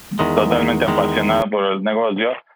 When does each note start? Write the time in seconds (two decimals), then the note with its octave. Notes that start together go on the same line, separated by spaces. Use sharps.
0.19 E2 D#3 G#3
0.87 E2 D#3 G#3